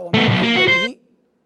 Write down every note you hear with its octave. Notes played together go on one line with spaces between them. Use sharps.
A3 B3
B1 B2
A#3
F#4
C5